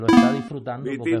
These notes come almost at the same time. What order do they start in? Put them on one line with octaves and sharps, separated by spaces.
E4 B3 A#3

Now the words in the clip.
lo está disfrutando, porque